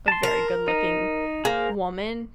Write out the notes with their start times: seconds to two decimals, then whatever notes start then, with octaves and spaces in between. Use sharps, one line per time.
0.08 A5 C6
0.23 A#4
0.68 D#4
1.45 A#3 G#4 A#4 C5